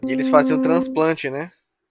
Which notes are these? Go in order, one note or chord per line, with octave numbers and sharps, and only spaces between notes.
C4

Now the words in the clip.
E eles fazem um transplante, né?